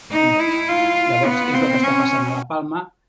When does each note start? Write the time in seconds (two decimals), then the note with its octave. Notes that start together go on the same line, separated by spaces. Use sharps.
0.11 D#4
0.39 E4
0.68 F4
1.26 B3
1.55 C4
1.84 C#4